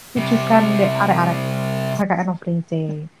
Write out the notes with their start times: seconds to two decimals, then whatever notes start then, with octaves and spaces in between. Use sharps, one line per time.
0.17 C3 G3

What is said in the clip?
tujukan dek arek-arek HKN Novrince.